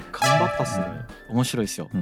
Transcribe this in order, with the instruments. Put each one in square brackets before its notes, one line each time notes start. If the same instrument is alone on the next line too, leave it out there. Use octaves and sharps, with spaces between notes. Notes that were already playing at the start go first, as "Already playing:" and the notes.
[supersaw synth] D5 E5 G#5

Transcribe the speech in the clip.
頑張ったっすね。面白いですよ、うん。